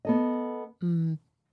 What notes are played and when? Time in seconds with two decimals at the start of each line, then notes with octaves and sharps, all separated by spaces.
0.05 B3 A4 D#5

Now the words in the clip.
嗯，